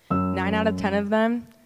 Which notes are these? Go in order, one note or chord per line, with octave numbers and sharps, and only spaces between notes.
F#2 E6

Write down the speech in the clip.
Nine out of 10 of them